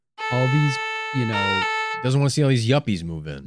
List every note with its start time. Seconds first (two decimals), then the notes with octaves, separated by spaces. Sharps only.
0.19 A4
1.33 A#4
1.62 A4